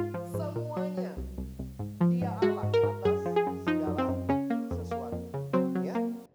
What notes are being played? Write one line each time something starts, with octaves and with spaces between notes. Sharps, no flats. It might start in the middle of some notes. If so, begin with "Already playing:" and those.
Already playing: G#2 F4
F3
G#2
A#2
F#3
F#3
C2
C2
C2
G#2
F3
G#2
G#3 F#4
G#2
A#4
G#2
F#2 G#4
F3
G#4
F#2
F3 D#4
F#2
C4
F#2
C#3 C#4
A#3
F2
A#3
F2
C#3
F#3 C4
F#3
A#3